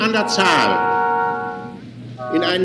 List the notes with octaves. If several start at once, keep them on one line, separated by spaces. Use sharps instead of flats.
C#4 A#4 F#5
F#4 D#5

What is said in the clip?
an der Zahl in ein